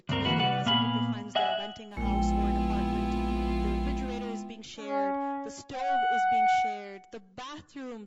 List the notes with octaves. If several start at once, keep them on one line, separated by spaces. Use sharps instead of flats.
D2 G2 C4 A#4
E3 A#3 F#4 B4
C2 G3 B4 F#5
A#2 A#3 B3 F5 G#5 B5
D#5 E5 F#5 G#5
A#1 G#3 B3 E4 F4 G5
C#4
F#5